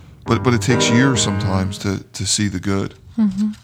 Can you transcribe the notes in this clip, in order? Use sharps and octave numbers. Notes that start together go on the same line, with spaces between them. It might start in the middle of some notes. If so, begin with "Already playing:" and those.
G2
D#3 G3 B3
G#2